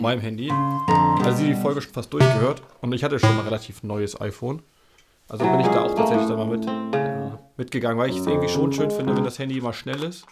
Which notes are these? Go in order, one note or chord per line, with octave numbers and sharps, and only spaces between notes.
C#3 C6
F2 D3 A#5
B2 G3
C3
A2
C3 E3 F#3
A#2 G#3 C#4 G#4
A3 A#3
A2
C4
C#3
F#2
F2
C#3
G#3
C#2